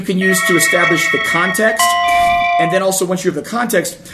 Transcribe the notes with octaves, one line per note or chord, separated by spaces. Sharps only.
E5 C#6 A#6
F5 C6 B6 F#7
D6